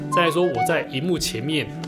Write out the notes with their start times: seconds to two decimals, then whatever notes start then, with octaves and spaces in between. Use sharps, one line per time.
0.11 C6
0.25 C#6
0.40 C#5
0.55 F#5
0.67 A#4